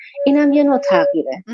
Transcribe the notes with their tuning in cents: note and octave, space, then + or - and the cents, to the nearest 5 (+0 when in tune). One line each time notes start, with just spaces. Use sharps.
C#5 +40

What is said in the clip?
اینم یه نوع تغییره.